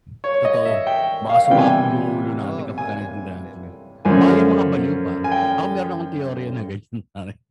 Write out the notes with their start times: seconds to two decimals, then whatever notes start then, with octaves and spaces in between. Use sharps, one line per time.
0.24 C#5
0.45 D#5
0.65 E5
0.87 G5
1.29 F5
1.50 C3 E3 G3 B3 G5
1.59 G#5
1.68 G5
2.78 G#5
4.05 F#2 D3 F3 A3 C#4 G#5
5.24 G#5
5.32 G5